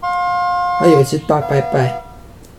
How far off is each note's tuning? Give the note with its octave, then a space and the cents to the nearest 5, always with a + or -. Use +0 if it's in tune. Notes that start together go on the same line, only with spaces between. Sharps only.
F5 +30 C6 +30
B3 -30 F5 -40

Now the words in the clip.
还有一次大拜拜。